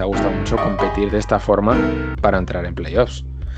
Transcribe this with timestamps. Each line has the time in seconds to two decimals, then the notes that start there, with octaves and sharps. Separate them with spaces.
0.12 G#1 C#2 C3 A3 D#4 G4
0.57 D5 D#5 C#6
0.78 G4 G#4 D#5 B5 C#6
1.71 C3 D#3 G3 A3 B3 A#4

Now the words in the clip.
ha gustado mucho competir de esta forma para entrar en playoffs.